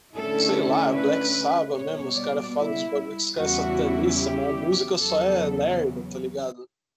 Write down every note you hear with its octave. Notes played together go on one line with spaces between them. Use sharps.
D3 A3 C#4 E4 A4
B4
B2 G3 B3 C#5
D5
E4
E2 C#3 G3 C#4 E4 F#4
G4
E2 C#3 F#3 B3 A4